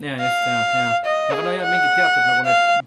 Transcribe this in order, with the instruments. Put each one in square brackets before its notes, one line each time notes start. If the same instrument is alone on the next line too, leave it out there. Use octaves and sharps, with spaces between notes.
[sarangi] F5
D#5
G#4
F#5
F5